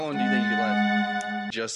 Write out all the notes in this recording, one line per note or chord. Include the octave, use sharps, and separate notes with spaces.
G#3 F#5 A6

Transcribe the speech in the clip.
long do you think you could last? Just